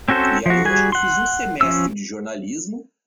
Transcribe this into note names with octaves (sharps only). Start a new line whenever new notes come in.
C4 C#4 F#4 A4 C5
F3 F#4
G3 F#4 G#4 G#5
F#5 C6
F3 C#4 E6